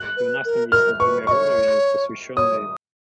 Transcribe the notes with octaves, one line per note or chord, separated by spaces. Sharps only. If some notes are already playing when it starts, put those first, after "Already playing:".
Already playing: F#6
B4
A#4
A#4 F6
B4 C#6
D#5 C#6
C#5
C#5 D#6